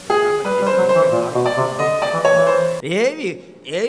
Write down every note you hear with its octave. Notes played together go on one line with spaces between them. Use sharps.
G#4
G3 B4
G3
C5
F#3
C5
E3
A#2
B2
D5
C3
D3 D#5
D5
E3
C#5
E3
C5